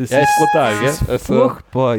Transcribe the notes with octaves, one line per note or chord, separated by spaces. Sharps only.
G#5
G#3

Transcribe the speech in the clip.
Das Ja, ist brutal, das gell? Ist Also- furchtbar.